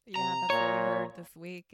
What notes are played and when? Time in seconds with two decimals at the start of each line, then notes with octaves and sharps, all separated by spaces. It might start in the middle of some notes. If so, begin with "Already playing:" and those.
0.16 C3 A#5
0.50 A#2 C#5